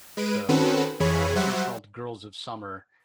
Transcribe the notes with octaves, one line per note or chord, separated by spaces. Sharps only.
G#3 B4 D7 D#7
D#3 C4 C#4 F#4 A4 B4
F2 E3 G#4 C#5 B5
F#3 G3 C5 E5 F#5